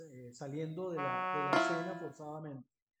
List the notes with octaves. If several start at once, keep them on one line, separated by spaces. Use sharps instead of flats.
F#3
E4 F4